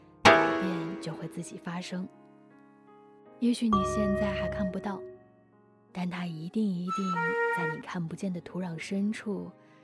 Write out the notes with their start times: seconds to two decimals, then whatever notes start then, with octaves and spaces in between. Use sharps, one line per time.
0.25 B3 E4 G4 G#4 A#4 C#5
3.73 C#2 G2 F#4 D#5 D6
6.88 E6
7.14 A#4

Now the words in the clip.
改变就会自己发生。也许你现在还看不到，但它一定一定在你看不见的土壤深处，